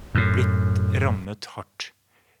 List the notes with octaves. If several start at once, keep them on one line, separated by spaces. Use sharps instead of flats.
F#2 A2